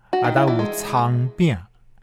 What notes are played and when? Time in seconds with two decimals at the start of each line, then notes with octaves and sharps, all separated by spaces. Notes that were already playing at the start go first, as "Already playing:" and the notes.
0.13 F#4
0.24 D#3
0.36 E4
0.47 E3
0.59 G#3